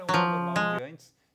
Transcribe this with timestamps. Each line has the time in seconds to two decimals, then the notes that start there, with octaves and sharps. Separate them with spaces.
0.09 F#3
0.14 F3
0.56 G#3